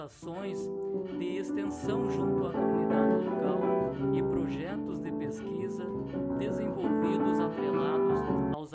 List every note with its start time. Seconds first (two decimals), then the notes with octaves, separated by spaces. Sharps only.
0.22 E3
0.40 G3 B3
0.57 E3
0.75 G3 B3
0.94 F#3
1.11 B3 D4
1.29 F#3
1.47 B3 D4
1.65 E2
1.82 C#3 E3 G3 B3
2.00 E2
2.18 C#3 E3 G3 B3
2.36 E3
2.54 A3 C#4 G4 C#5
2.72 E3
2.90 A3 C#4 G4 C#5
3.08 F#3
3.26 B3 E4 G4 B4
3.44 F#3
3.61 B3 E4 G4 B4
3.80 C#2
3.98 C#3 G3
4.16 C#2
4.33 C#3 G3
4.51 E3
4.70 A3 D4
4.87 E3
5.05 A3 D4
5.22 A2
5.41 G3 B3
5.58 A2
5.77 G3 B3
5.94 C#2
6.13 B2 F#3 C#4
6.30 C#2
6.48 B2 F#3 C#4
6.66 E3
6.84 A3 D4
7.02 E3
7.19 A3 D4
7.38 E3
7.56 G3 B3
7.73 E3
7.92 G3 B3
8.09 D2
8.27 C#3 F#3 A3